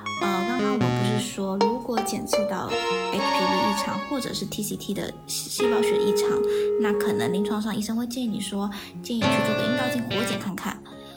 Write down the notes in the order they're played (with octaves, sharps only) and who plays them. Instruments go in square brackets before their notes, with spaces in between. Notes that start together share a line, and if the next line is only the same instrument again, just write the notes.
[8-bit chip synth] C#6
F4
G#3
B2
[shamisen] A#4
G4
D5
[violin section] F4 A#4 A#5 E6
C#4 D4 C#5 A#5
C#5
[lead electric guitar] G#4 A#4
[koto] A2 C3 A3 [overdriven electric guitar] D4
[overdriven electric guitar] G3